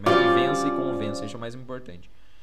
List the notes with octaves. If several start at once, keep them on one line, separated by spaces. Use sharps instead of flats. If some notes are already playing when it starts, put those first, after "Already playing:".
F3 G3 C#4 F4 F#4 D5